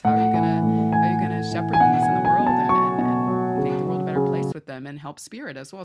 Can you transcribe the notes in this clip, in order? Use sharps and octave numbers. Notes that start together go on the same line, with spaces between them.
A2 F#5
E3
A2
E3 G#5
A2
E3
G#5
B2 F#5
G#5
F#3
G#5
B2
A5
F#3 C#6
B2
F#3
C#3
F#3
C#3